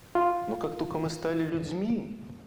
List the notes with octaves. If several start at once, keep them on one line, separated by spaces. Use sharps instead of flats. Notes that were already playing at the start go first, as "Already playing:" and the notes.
F4